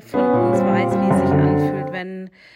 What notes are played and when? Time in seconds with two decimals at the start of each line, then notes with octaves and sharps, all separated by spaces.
0.14 B3 C#4
0.33 A#2
0.53 G3 C4
0.72 A#2
0.91 G3 C4
1.11 F#2
1.31 D3